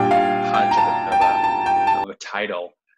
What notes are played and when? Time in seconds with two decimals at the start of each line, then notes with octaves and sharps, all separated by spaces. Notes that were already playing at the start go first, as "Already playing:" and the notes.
Already playing: A#2 G3 D4 G5
0.11 F5
0.54 G5
0.71 A#5
0.77 A5
1.12 G5
1.21 A5
1.44 A5
1.66 G5
1.87 A5